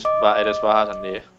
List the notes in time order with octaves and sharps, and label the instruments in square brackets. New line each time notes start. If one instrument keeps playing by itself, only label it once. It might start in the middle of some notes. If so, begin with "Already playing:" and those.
[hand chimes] D#5 D6